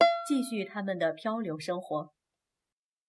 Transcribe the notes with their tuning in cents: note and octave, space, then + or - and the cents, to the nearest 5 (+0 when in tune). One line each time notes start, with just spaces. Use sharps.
F5 -45